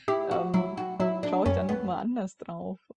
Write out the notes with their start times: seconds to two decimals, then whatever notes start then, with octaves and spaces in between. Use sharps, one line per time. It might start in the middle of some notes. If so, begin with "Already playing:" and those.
0.08 E4 G4
0.31 F#4
0.54 F#3 E4
0.77 F#4
1.00 F#3 E4
1.23 D4
1.46 F#2 C#4
1.69 B3